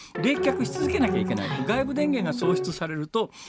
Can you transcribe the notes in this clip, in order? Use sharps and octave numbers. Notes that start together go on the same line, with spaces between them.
F3 A4
F2 F#4
G4
C#3
F#4
F2
F#4
F#3 G4
B3
C#3 G#4
C#2
F#3
B3
C#3 F#4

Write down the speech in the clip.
冷却し続けなきゃいけない。外部電源が喪失されると、